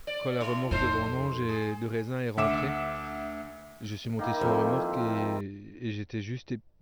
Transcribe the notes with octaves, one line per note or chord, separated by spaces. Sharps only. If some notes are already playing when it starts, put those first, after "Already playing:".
D5
E4 A4
F2 D#4 A4 C5
G#4
D2 E5 D6 E7
D#3 A#3 E4
F2 C4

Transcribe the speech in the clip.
quand la remorque de vendange et de raisin est rentrée, je suis monté sur la remorque et, j'étais juste